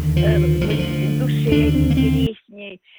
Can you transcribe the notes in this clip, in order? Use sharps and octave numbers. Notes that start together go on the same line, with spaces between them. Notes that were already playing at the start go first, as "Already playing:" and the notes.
Already playing: D#2 D3
F3
D2 D3 F3
D#3
F3
D#2 D3 D4
C4
A#3
C4